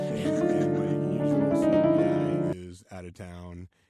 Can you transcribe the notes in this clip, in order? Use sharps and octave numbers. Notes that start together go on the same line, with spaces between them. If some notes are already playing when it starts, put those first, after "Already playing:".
Already playing: D3 F#3 D4
A3
D3 D#4
F#3 F4
D3
A3
D3
F#3
D3 D4
G#3 C#4
D4
D3 E4
D#4
F3
D#4
D3 E4
G#3 F4
D3
F3